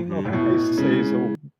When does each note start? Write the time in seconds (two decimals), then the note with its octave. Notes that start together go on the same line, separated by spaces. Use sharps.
0.25 A2
0.33 B2 E4
0.78 C#3 G#3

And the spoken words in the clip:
em 96, eu